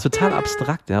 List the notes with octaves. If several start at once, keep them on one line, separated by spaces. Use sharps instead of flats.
A4
G#4
F#4
G#4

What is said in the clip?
total abstrakt, ja.